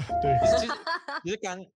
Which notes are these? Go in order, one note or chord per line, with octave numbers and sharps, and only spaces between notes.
F5
F5
E5